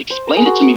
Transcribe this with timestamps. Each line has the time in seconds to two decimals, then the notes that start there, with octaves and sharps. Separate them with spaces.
0.10 C5
0.27 A#4
0.37 G#4
0.45 F#4